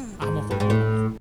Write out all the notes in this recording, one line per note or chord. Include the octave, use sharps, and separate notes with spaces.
G#2
G2
G#2
A2